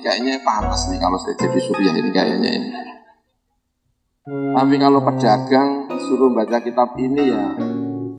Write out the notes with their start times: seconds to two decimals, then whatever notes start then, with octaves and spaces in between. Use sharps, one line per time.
0.21 F5 C#7
0.59 G1 F2 B3 C#5 E5 F#5
1.39 C3 F#3 A3 A4 B4 C5
1.74 G#5 A5 D#6 G#6 A#6 D#7
2.19 A#3 B3 D#4 F#4 G4 A4
4.27 C#3 F5
4.94 C3 G4
5.89 F3 C#4 D#4 B4 A#5 D#6
6.48 D5 G#5
6.95 C#2
7.18 C#2 C#4 D#4 F#4 E6 A#6
7.57 A#2 D3 C#4 F#4